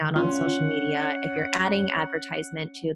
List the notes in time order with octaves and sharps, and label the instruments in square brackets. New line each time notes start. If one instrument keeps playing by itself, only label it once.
[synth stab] A#2 F4 [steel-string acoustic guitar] C#4 [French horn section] C#5 [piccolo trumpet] F#5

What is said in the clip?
out on social media, if you're adding advertisement to